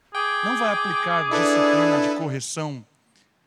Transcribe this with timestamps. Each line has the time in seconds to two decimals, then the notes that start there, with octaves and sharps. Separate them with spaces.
0.15 G#4 G5 D6
1.31 D4 E4 A4 B4